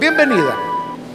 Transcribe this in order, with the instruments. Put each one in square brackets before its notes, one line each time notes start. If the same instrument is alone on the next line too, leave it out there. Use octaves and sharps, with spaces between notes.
[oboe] G5
G#5
F#5
D5
B5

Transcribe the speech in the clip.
Bienvenida.